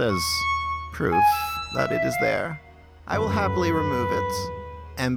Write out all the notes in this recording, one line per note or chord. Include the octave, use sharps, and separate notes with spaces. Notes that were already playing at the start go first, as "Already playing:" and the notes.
C#6
G#5
E6
E5
F5
G1 F#2 B4